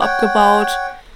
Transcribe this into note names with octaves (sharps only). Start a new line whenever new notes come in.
C#5 F#5 G5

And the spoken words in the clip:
abgebaut.